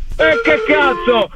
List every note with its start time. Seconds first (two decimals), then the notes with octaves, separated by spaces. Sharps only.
0.19 A#4
0.31 A#4
0.44 A#4
0.56 A4
0.69 G4
0.81 F4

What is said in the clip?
E che cazzo?